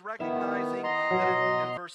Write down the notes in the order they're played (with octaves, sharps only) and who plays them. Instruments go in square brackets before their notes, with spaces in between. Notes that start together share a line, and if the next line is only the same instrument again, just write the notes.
[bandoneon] D#3 B3 [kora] E4 E5
[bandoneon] D#5 A#5 C6
[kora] B2 F#3